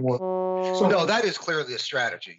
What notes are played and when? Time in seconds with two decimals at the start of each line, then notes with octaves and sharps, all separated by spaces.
0.21 F#3